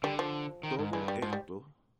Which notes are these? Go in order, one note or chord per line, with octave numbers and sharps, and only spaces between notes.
D3 G3
F3
D#3
G#2
G2 G#3
G3
G#2 F3
G3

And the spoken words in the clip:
todo esto